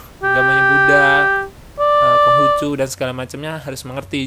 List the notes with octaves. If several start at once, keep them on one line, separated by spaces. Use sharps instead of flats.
G4
D5